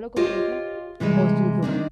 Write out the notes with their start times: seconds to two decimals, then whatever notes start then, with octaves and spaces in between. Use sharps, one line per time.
0.16 F4 G4 C5 C#5 D#5
1.00 C3 E3 G3 G#3
1.62 D#3 C4 D4